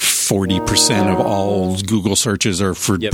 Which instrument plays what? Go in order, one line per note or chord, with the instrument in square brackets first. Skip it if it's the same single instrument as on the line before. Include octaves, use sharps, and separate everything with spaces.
[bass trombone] A#2 [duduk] D#4
[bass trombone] F#3
F#3